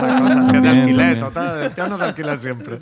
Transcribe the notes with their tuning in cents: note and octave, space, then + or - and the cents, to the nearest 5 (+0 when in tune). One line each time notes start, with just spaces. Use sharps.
C4 -40